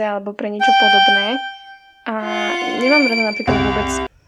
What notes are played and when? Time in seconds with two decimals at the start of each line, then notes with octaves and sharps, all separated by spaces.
0.61 G5
2.21 F4 F#5
2.83 D7
3.47 C2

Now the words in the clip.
alebo pre niečo podobné. A nemám rada napríklad vôbec